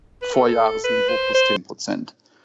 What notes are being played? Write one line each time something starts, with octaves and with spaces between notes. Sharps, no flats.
B4
A4
B4
C5
C5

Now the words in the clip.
Vorjahresniveau plus 10 Prozent.